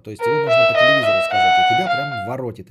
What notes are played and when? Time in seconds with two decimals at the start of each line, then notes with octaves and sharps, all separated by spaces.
0.20 A#4
0.49 E5
0.76 D#5
1.05 E5
1.33 F#5
1.89 F5